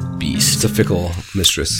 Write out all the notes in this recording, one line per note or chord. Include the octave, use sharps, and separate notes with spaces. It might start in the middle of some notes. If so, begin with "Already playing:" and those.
Already playing: F2 C3
D3 G#3